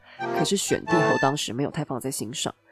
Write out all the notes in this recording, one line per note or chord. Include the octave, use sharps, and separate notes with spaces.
C3 F3 A#3 G5
G5
G5
A2 E3 A3 A5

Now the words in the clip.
可是选帝后当时没有太放在心上，